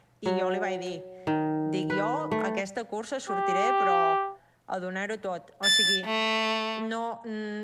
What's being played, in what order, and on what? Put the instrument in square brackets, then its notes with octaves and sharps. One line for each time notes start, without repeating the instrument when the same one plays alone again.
[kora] F#3
D#3
B4
A3
[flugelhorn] G4
[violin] A6
A3